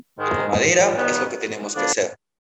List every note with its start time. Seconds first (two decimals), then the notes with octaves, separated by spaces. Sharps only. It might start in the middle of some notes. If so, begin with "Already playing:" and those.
0.18 G#2 D#3 G#3
0.96 G2 D#3 B3
1.74 D3 F3 B3 D4